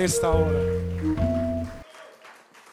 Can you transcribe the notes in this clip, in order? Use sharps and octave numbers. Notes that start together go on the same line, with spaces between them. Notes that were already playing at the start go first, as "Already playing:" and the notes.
A#4
F2
D#4
F2 B3 E5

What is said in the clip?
esta hora.